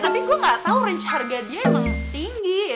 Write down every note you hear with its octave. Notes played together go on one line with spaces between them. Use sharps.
F#4 A5 F6
G#3 C#6 D#6
D#6 E6 F#6 G#6 C7 D7
E3 A3 C4 A#4 D5
C#2 C7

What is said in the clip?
Tapi gue nggak tahu range harga dia emang tinggi.